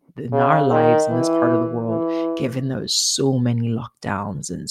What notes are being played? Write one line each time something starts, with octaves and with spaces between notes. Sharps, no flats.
C#3
D#3
E3
E3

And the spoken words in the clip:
in our lives in this part of the world given there's so many lockdowns and